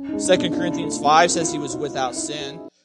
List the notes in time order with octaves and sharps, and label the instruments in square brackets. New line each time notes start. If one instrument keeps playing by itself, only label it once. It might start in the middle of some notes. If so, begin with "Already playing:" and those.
Already playing: [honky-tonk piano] C#4
[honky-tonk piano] G#3 [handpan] D#4
[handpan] D4
[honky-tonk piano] B2
[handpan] D4
F4
[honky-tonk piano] C#3 [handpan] E4
[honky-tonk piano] A3
[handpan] F4
[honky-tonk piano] C4
[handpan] F4 [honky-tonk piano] A#4
[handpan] E4
F4
[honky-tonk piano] F#4
D#4
C4
E4
G#4